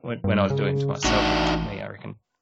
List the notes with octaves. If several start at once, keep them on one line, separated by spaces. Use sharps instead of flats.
G2
C#3
A1 D4 D#4 F#4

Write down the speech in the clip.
When, when I was doing it to myself, it took me, I reckon,